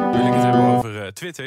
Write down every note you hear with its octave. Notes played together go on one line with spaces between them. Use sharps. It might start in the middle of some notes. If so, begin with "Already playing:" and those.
Already playing: G3 B3
B2
B3
B2